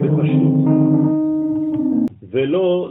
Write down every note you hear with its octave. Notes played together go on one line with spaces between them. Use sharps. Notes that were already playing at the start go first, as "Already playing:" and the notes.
Already playing: D3 F3 G3
D#3
C4
D#4
D4
D#4
D4
D4
C4
A#3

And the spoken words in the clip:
בפשטות, ולא